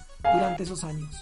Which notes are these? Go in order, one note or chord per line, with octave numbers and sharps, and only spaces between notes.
F5 G#5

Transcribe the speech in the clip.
durante esos años.